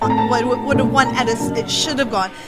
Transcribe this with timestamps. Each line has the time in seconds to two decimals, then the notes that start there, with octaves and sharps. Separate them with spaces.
0.01 A2 A3 C4 A5
0.10 A#5
0.18 A5
0.71 C2 A#2 A3 D4
1.06 A#5
1.40 F#1 F#2 F#3 A#3 D4 A5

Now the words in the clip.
won, would, would have won as it should have gone.